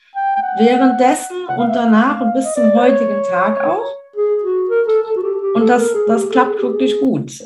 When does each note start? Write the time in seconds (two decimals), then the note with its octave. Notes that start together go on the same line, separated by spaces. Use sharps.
0.16 G5
0.36 G5
0.42 F#5
1.49 F#5
1.59 F5
1.68 E5
1.79 F5
2.45 D#5
2.56 D5
2.76 C5
2.83 C#5
4.16 G#4
4.43 F#4
4.69 A#4
4.87 A4
5.06 A4
5.17 F#4
5.23 G4
5.42 G4
5.58 A4
5.77 A#4
5.95 G#4
6.13 G4
6.30 A4
6.45 G#4
6.59 G4
6.72 G#4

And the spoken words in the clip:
währenddessen und danach und bis zum heutigen Tag auch. Und das, das klappt wirklich gut.